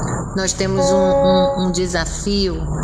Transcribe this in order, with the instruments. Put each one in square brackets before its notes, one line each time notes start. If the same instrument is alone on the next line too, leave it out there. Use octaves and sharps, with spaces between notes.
[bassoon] C#4